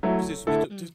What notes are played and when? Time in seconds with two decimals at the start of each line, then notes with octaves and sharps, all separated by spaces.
0.03 F#3 A3 E4
0.47 D3 A3 E4 A4